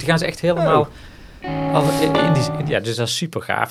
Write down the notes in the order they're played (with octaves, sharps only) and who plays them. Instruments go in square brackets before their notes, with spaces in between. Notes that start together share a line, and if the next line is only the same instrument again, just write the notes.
[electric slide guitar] D#3 F#4 [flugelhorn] C#4
[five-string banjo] D4 D5